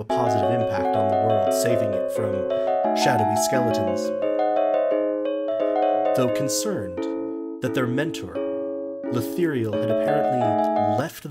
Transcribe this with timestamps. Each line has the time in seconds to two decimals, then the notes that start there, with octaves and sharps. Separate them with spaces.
0.09 C4 F#4 A4 E5 G#5
0.26 D#5 F#5
0.43 C#5
0.61 C#5
0.74 C4 F#4 A4 G#5
0.85 F#5
0.95 C#5 E5
1.12 D#5 F#5
1.30 C#5 E5
1.47 C4 F#4 A4 C#5 E5
1.69 C5 D#5
1.93 C#5
2.15 C4 F#4 A4 C5
2.33 C#5
2.50 C#5 E5
2.67 D#5 F#5
2.84 A3 D#4 F#4 E5 G#5
3.02 F#5 A5
3.19 E5 G#5
3.36 E5 G#5
3.53 A3 D#4 F#4 E5 G#5
3.71 C#5
3.87 C5
4.05 C#5
4.22 D#4 G#4 C5 D#5
4.39 D#5 F#5
4.56 C#5 E5
4.74 C5 D#5
4.91 D#4 G#4 C5
5.25 C#5
5.48 E5
5.60 D#4 G#4 C5 D#5
5.76 F#5
5.82 C#5 E5
6.05 C5 D#5
6.28 D#4 G#4 C5
6.97 C#4 E4 A4
7.66 C#4 E4 A4
8.35 C#4 E4 G#4 C#5
9.04 C#4 E4 G#4
9.73 A3 D#4 G#4 C#5
9.89 C#5 E5
10.08 D#5 F#5
10.25 D#5 F#5
10.41 A3 D#4 G#4 E5 G#5
10.58 E5 G#5
10.76 D#5 F#5